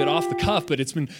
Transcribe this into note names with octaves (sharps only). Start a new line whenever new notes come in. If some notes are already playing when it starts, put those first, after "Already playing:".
Already playing: F4 G4